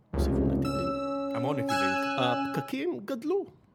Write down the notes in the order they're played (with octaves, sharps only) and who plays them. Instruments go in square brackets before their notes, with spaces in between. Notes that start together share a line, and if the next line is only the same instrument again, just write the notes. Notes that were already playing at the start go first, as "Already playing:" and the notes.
[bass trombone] F1 [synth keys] C#2
[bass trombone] C#4 [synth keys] E6
[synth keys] G#5 E6 F#6